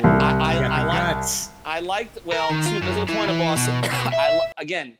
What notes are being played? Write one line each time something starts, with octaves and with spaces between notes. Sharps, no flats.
C2
A#4
D#3
F4
F#2
E3
E3
B2
B2
E5